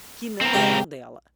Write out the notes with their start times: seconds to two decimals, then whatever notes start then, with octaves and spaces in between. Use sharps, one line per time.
0.41 C4 A#4
0.53 C#2 G4 D5